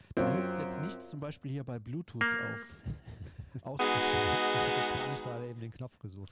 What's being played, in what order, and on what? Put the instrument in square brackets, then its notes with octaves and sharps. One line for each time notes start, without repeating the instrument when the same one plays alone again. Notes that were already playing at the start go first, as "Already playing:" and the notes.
[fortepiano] F#2 [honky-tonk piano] C4 [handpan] F4 C#5
[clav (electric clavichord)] A#3
[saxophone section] G#3 B3 D#4 F#4 G#4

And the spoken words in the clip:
Da hilft es jetzt nichts, zum Beispiel hier bei Bluetooth auf auszuschalten. Ich habe jetzt panisch gerade eben den Knopf gesucht.